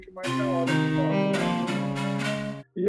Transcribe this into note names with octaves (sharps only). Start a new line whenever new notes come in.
C3 F4
D#3 D#4
G3
G#3
F3 A#3
C#3 G3
G3
A#3
G#3